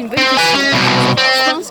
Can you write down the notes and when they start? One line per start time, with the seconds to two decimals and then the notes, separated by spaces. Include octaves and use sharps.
0.17 C4
0.37 B4 G#5
0.54 C#4
0.72 C2 B2
1.17 C4